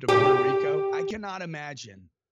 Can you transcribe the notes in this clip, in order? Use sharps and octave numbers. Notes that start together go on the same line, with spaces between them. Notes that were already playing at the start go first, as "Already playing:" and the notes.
G4